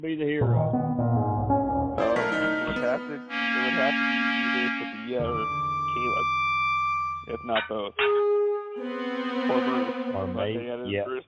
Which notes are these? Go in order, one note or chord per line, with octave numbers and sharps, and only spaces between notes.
A#2
D#3
B3
A#2
G#2
B1
C#4
D#1
E4 C5 D5
B1 A3 A#4 A5 F6 B6
D#4 F6 B6
B3
A#3 C#4
E2 D3 D6
G#4
B3 C4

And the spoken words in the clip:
to be the hero. Oh, it would have to it would have to be either Sabiyah or Kaleb, if not both, or Bruce. Or But maybe, they had yeah, Bruce